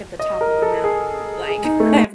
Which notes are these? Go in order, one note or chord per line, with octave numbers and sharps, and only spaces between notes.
D#5
A#4
A4
G#4
G#4
D#4
A3